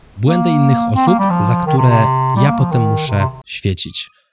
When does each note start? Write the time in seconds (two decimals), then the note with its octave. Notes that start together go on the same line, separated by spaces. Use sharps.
0.25 A#3
0.95 C4
1.07 A#3
1.19 G3
1.30 F3
1.66 D#3
1.78 C3
1.89 C3
2.36 G3
2.48 A#3
2.60 F3
2.72 D#3
3.07 C3
3.18 C3